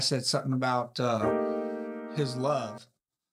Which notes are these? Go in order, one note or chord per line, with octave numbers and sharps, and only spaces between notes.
A3 A#3 D#4 G4